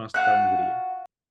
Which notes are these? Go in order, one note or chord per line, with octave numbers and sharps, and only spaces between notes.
F4 F#4 F#6